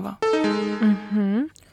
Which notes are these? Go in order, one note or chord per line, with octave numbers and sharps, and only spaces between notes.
A4
D#4
G#3